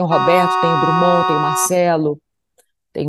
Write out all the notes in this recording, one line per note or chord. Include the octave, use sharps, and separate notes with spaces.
F#4 A#5 D#6